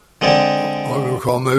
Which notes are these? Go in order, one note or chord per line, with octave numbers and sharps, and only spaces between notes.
D3 G#3 C4 D5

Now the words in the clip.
og du kommer